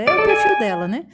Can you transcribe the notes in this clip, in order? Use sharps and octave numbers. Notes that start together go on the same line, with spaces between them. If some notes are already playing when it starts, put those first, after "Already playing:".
D5
A4
G#5